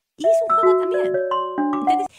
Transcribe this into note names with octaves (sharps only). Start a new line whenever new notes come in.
E5
E6
F#4
D5
C#5
C6
D4
D6
F#5